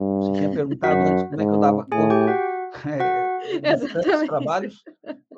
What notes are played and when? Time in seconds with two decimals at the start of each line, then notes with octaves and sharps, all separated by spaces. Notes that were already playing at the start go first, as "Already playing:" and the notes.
Already playing: G2
0.84 F#2 F#4 F#5
1.38 G#2
1.92 A2 G#4 G#5
2.10 G4 G5
2.27 F#4 F#5
3.00 F#4 F#5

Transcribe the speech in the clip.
Você tinha perguntado antes como é que eu dava conta é, de trabalhos.